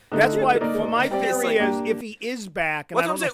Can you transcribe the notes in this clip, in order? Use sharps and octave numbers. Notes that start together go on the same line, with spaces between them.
D3 A3 D#4 A4
A#3 D#4 A#4 D5
G3 C4 G4 D5
A#3 D4 G4